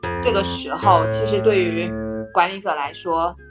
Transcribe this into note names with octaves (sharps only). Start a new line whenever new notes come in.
F2
A2